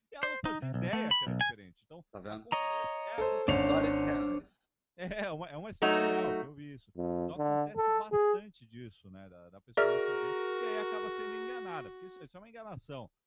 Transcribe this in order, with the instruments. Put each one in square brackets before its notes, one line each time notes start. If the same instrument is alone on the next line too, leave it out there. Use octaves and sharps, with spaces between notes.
[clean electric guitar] C5
D#4
C3
B1
A3
B5
B1
G#5
[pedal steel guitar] C#5 D#5 A#5
[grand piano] A4 C5
[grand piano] G#1 C#4 F7 [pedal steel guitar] D4 C5 C#5
[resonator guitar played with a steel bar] F#3 A3 D#4 F#4
[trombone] F2
D3
A4
G#4
[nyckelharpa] F#4 [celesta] G#4 [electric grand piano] A#4 [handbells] D5 E5 F6